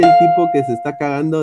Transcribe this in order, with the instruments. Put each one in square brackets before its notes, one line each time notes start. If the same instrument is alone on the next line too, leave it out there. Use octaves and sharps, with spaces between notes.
[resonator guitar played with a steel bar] F5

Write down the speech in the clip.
el tipo que se está cagando